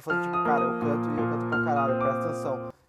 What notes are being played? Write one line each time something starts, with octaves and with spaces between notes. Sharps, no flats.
F3 F6
D#6
A#3
D#6
A#2
A#2
A#2 F6
D#6
C4
D6
A#2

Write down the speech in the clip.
fazendo, tipo, cara, eu canto e eu canto pra caralho, presta atenção,